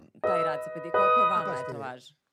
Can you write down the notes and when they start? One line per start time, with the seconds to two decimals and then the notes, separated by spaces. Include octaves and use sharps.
0.24 B4 D#5 E6
0.94 B4 D#5 D#6